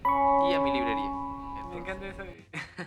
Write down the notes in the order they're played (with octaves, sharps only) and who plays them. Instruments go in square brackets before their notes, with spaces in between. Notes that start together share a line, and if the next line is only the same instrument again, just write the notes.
[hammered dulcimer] C#4 [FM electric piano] B5 C#6